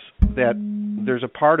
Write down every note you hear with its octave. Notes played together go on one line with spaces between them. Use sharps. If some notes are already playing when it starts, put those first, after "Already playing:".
G#3